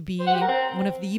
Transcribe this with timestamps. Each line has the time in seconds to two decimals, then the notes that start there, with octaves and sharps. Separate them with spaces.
0.20 C5
0.27 F#5
0.34 G4
0.41 A#4
0.48 C4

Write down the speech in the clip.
be one of the